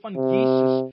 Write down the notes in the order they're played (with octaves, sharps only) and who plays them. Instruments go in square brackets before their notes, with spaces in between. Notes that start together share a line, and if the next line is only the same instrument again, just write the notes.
[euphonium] C3